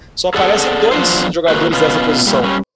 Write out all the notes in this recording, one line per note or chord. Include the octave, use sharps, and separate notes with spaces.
G#4 A4 D5 F#5
E2 F3 F#3 D4 F4 C5
D#3 A#3 C4 F#4 B4 C5
B2 B3 C#4 F4
A#2 G3
G3 C#4